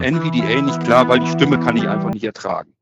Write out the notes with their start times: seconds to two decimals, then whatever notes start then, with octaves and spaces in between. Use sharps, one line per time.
0.11 E3
0.39 E4
0.67 B3
0.94 B3
1.22 E3
1.50 E3
1.78 G3